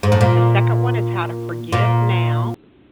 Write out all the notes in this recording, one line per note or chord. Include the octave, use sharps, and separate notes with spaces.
G#2
A2
A#2
A#2